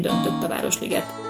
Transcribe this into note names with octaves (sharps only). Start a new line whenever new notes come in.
D#3 A#3 C#4